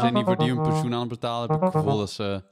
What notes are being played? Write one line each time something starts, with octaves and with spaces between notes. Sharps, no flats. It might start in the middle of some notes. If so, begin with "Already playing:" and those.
A#3
G#3
F#3
D#3
D#3
D#3
F#3
D#3
C#3